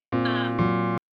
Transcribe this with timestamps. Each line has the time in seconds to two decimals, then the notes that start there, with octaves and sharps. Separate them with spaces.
0.12 A#2 C4
0.59 A#2 F#3